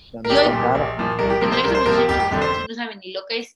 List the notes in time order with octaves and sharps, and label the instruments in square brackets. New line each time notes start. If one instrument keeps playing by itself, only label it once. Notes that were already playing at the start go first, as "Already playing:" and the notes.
[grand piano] A#4
A#1 G4
A#2 F3 A#3
A#1
A#2 F3 A#3
C2 A#4
G4
C3 F3 A#3 A#4
C5
C2 A#4
C5
C3 F3 A#3 A#4
G4
F1 G4
G4
F2 D3
C5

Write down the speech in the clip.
nos tocaron. Yo los enseño a mis hijos y no saben ni lo que es.